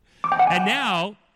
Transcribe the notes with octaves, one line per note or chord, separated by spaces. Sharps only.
D6
G5
F#5
G#5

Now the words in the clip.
and now